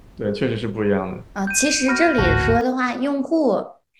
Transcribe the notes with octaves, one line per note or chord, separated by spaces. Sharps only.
G6 D#7
F#4 B5 F6 A#6
G#1 D2 A2 F#4 A5 A#6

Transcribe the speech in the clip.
对，确实是不一样的。啊，其实这里说的话，用户。